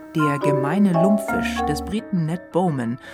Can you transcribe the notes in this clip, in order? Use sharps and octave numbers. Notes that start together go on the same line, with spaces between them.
C6 F6
D#4 F#4 G4 D5 B5
C#5 D#5 E5 G5 G#5 C#6
D2 A#3 F5 F6
D2 A#4 F#5 G5 C#6 G#6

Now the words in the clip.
Der gemeine Lumpfisch des Briten Ned Bowman,